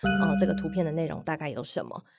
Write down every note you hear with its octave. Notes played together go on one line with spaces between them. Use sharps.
C#2 G3 F5 F#6 D#7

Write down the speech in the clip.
呃，这个图片的内容大概有什么。